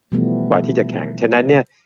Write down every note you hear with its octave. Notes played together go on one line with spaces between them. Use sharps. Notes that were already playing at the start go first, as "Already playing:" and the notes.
B2 E3 F3 G3 A3 B3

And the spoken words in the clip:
กว่าที่จะแข็ง ฉะนั้นเนี่ย